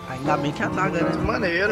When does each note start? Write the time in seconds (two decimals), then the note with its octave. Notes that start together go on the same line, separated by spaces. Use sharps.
0.24 E3 G#3 C#4 F#4 C#5
0.62 D#3 F#3
1.01 A#3 D#4 F#4 A#4 C#5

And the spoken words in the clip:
Ainda bem que é a daga, né? Muito maneiro.